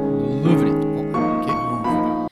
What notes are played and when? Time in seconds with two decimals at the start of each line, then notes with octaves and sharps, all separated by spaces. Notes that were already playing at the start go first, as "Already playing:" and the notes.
Already playing: D#3 G#3 C#4
0.45 D#3 G#3 C#4
1.14 F3 A#3 D#4 C#6
1.49 C#6
1.84 F3 A#3 D#4 B5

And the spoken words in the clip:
No Louvre. quê? Louvre.